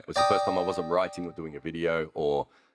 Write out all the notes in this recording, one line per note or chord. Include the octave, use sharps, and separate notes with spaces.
D5 G5 A#5 D#6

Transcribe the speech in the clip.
It was the first time I wasn't writing or doing a video or